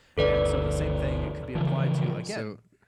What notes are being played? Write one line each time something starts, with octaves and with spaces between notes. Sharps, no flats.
G1 D2 D3 A4 B4 D5
C#3 E3 F3